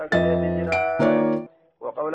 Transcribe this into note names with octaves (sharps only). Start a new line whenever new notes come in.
F2 F3 B4 D#5 E5 A6
F#5 D7
D#3 A#3 F4 C#5 D5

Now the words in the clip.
أجهيت جرا وقول